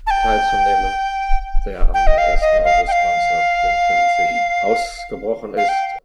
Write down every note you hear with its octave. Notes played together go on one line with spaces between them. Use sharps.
A5
G5
G5
D#5
F5
D#5
F5
G5
F5
F5
G5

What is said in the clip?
teilzunehmen. der am 1. August 1944 ausgebrochen ist